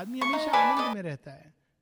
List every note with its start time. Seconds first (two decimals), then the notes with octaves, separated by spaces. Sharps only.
0.21 C#6
0.33 D#4
0.53 B4 D5 G#5 A5
0.77 D5 D#5